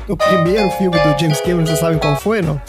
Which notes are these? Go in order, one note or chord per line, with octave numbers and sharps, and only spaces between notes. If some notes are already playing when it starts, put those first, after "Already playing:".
D5 D#5 G5 C6
C5 F5 G#5
C5 D5 F5 G#5
G#4 B4 E5 G5
G#4 B4 E5 G5
C#5 E5 G#5 C#6 E6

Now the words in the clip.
O primeiro filme do James Cameron, vocês sabem qual foi, não?